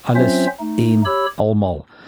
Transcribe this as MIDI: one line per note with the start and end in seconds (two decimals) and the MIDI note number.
0.15 0.47 54
0.15 0.47 60
0.15 0.47 61
0.15 0.47 65
0.15 0.47 72
0.15 0.47 76
0.60 1.02 57
0.60 1.02 63
1.05 1.26 67
1.05 1.26 73
1.05 1.26 83
1.05 1.26 88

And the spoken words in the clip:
alles en almal.